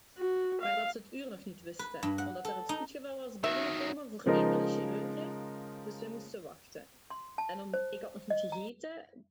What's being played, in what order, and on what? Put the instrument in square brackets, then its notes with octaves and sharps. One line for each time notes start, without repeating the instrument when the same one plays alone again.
[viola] F#4
F5
[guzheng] B4
G2
F#5
A4
D#4
[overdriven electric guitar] D#3 F#3 [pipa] E5
[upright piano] C#3 F3 G#3 D#4 A#4
[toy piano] C6
A5
C5
D#5
A#5